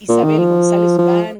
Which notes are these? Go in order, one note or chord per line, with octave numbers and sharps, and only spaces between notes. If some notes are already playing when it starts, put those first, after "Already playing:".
A#2
D#3
F3
F3